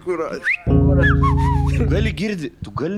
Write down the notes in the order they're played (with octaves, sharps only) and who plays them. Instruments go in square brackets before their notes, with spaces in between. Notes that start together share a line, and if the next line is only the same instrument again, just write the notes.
[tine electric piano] A#1 E2 C#3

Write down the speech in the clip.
kur. Gali girdi, tu gali